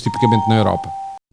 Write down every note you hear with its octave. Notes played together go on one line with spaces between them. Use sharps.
A#5
G#5
A#5
G5